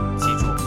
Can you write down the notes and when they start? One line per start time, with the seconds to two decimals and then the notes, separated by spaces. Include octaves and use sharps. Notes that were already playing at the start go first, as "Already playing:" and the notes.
0.22 E6